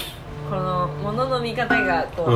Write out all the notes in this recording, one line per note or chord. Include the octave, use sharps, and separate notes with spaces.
D3
C4 G#4 F#5 F#6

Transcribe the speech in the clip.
このものの見方がこうん。